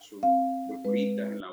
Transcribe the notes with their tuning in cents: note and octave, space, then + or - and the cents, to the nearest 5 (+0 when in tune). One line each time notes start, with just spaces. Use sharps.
C4 +15 F5 +0
G#3 +0 B4 +0